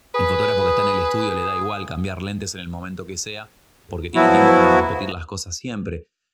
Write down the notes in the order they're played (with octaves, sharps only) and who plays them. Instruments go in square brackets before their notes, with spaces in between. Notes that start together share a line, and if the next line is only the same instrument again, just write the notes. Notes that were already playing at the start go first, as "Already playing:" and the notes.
[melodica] G#4 [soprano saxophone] B4
[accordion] F3 F#3 B3 E4 F#4